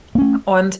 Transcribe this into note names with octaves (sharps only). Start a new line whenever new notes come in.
A3 A#3 C#4